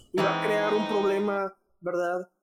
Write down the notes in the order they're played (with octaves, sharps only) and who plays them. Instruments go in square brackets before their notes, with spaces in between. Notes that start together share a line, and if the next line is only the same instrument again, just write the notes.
[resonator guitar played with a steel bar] E3 G#3 C4 [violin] D#4